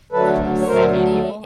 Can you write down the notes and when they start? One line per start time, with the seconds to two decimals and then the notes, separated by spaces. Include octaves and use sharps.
0.12 D2 D3 F#3 A3 A4 B4
0.61 C#5
0.67 D2 D3 F#3 A3 A#4 C5